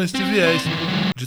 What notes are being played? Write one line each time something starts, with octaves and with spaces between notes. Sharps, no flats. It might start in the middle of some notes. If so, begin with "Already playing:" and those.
C4
D5 C6
D#3 E3
F#3 G#3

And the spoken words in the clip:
este viés de